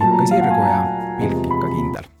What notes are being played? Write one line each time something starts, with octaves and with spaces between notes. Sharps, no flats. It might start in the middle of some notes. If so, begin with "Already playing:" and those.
A#2 F#3 A3 A5
A#5
F5
F#5
G#5
A#5
E2 C3 F3 G#3
B5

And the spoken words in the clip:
ikka sirgu ja pilk ikka kindel.